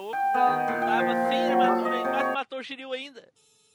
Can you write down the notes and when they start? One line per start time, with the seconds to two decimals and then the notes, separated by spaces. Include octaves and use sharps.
0.13 G5
0.34 B3
0.47 D#3
0.68 A#2
0.82 G5
0.99 F3
1.25 A#2
1.47 F#3
1.64 A4
1.85 D#5
2.05 C3
2.19 C#5